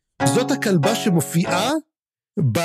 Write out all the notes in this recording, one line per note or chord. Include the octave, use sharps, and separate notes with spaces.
C#3 F#3 C#4 G#4
F#3 C#4 E4 G#4
A2 E3 A3 C#4